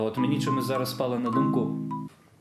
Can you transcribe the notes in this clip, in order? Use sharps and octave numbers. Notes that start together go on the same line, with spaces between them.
B2 G#3 C4 D#4 B5
C6
C#6
C#6
D#3 G#3 C4 E4 C6
B5